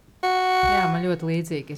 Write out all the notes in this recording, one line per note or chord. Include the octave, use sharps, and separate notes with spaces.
F#4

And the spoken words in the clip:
Jā, man ļoti līdzīgi.